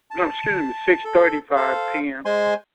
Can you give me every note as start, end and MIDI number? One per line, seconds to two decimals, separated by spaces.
0.11 1.04 81
1.05 1.38 69
1.56 1.99 69
1.56 1.99 72
1.56 1.99 77
2.25 2.54 56
2.25 2.54 72
2.25 2.54 80
2.25 2.54 84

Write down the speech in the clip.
No, excuse me, six thirty-five p.m.